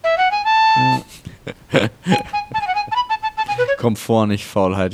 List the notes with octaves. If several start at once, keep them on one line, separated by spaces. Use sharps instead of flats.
E5
F#5
G#5
A5
G#5
G#5
A5
G#5
F#5
G#5
A5
B5
A5
A5
A5
G#5
B4
C#5